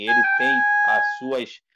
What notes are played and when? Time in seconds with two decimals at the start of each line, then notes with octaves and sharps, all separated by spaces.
0.09 G#5
0.24 G5
0.40 G#5